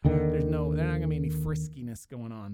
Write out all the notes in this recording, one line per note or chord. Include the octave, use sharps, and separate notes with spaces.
D#2 D3 D#3